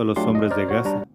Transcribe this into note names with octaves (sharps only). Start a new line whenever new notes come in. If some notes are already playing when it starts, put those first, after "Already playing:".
F#3 A3 D4 F4 G4 C6
D#5
C5 D5 A#5 F6
F#4 C#5
G3 D4 A#5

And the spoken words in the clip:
a los hombres de Gaza,